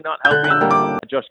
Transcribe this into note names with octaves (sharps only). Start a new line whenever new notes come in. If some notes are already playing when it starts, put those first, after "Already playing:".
G6
D3 F#6
F#6
E6
G3 A#3 D4
D6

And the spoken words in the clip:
not helping Josh